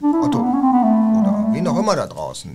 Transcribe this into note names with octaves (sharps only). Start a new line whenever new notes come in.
D4
E4
D4
A#3
B3
C#4
C4
B3
A3
G3
G#3
A3
A#3